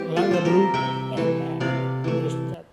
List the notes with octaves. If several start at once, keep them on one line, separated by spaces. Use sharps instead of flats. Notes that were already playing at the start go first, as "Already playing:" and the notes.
Already playing: E3 C4 G4 C5
F4 A4
G3 C4 C5
G4 A#4
C3 E5 G5
E3 A3
C3 D5 F5
E3 A3